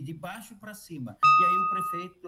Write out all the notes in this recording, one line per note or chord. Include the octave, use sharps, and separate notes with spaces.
D#6 E7